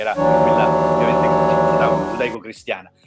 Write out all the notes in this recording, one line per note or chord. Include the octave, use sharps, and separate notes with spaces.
D#2 E3 F#3 D4 C#5